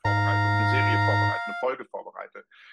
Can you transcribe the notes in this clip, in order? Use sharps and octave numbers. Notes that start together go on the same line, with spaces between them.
G#2 F5 A#5